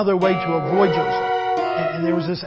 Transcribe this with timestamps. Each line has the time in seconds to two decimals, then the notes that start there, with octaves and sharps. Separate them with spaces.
0.21 F#3 A#3
0.62 C2 A#4 F#5 B5
1.02 F#4
1.57 F4 D#5 E5
1.92 E4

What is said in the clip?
of their way to avoid Joseph. And, there was this